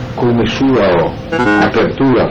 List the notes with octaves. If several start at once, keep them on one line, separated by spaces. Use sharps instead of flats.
E3
B2
G#2